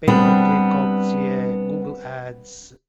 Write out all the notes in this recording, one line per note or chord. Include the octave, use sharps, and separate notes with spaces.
G3 B3 C4 D4